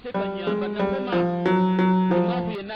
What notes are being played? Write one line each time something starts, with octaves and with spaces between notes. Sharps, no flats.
G3
G#3
G3
F3
F#3
F#3
F3